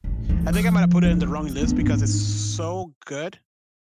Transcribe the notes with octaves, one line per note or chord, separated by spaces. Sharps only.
A1
F3
D#4 E4
B3 D4
G#2